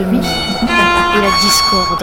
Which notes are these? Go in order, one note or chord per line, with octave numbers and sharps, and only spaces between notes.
F#5
F4
C#6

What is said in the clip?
Euménides, et la discorde